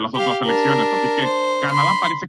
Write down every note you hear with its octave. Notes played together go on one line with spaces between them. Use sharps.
G4 F5
D4 A#4
C5
B5 C6